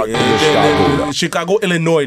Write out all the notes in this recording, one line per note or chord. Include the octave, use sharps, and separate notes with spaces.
D3 G4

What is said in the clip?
oui, le- Chicago, le- là. Chicago, Illinois.